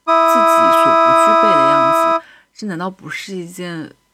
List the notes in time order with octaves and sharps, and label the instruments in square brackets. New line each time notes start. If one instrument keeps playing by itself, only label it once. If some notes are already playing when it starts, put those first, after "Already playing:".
[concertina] E4 D#6